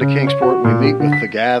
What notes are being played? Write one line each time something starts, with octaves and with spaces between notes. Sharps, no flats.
C#3
C#5
F#4
A#2
G4
D3
B6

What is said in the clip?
to Kingsport. We meet with the guy